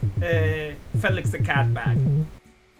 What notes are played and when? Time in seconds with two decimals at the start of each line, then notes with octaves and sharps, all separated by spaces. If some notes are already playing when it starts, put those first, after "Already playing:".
0.03 G2
0.17 F2
0.33 G2
0.94 G#2
1.09 G2
1.25 G2
1.40 G2
1.56 A#2
1.86 A#2
1.96 C3
2.06 C#3
2.16 D#3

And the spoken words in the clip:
uh, Felix the cat bag?